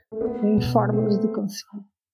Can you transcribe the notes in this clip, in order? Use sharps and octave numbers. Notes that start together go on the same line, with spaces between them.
A3
B3 C4
B2
A3 C4